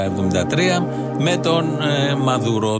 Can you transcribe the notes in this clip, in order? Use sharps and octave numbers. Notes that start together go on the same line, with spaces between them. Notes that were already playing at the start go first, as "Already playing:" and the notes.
C3 A#3 D4 D#4 G4